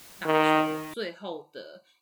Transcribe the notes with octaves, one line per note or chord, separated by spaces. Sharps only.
D#3